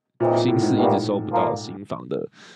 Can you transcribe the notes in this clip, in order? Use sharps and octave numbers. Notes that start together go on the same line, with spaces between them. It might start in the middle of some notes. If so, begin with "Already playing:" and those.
A#2 C#3 E3 A3 C4 D#4
A#2
A2
G#2
E2 B2 G3 A#3
D3 F3 A#3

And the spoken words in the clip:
心室一直收不到心房的